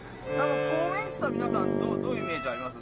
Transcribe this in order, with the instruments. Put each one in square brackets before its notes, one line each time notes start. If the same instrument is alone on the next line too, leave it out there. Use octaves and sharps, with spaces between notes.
[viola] D3 C5
[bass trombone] G1 [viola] A#3
[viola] E5